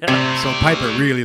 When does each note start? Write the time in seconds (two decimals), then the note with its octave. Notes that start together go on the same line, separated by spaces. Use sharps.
0.08 C3 A3 E4
0.44 A3 D5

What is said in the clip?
yeah. So Piper really